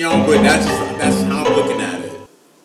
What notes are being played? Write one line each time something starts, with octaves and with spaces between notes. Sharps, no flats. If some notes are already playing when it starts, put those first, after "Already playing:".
C3 F#3 G#3 C#4
D#2 F3 F#3 G#3 C#4
D#4 G4 D#5 A5
C2 C3
C4 C#4 E4 A4 B4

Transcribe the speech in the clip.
y'all, but that's just that's how I'm looking at it.